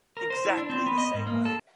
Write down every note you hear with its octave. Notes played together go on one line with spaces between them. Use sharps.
A#4
C5
E4
D4
C4
B3
D#5
G#2
A#3
A4